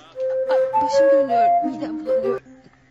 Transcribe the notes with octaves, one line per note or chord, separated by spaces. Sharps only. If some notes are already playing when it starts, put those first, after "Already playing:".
C5
C5
A5
C#5
F5
D#4
C5
G4